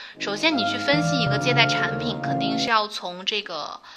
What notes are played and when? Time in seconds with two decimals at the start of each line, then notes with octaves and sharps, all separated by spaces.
0.15 G#1 G#3
0.52 G#2 F5
0.93 E3 D5
1.26 D2 C#3
1.78 D#2
2.21 A1 F5